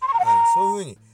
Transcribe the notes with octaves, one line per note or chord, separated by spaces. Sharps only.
C6
C#6
A#5
F#5
A#5